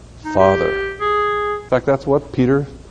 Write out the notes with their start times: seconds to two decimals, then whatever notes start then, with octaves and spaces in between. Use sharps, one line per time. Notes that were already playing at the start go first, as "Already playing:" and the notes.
0.24 D#4
0.40 G4
1.00 G#4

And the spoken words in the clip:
Father. In fact, that's what Peter